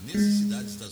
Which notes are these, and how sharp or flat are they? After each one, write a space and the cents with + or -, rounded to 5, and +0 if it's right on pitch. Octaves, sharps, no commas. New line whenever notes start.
G#3 -15